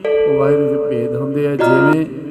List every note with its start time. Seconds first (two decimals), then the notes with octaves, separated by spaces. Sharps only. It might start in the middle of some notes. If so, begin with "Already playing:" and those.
0.05 A4 D5
1.59 F4 F#4 D5 D#5 A#5 F6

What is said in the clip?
ਉਹ ਵਾਹਿਗੁਰੂ ਜੀ ਭੇਦ ਹੁੰਦੇ ਆ, ਜਿਵੇਂ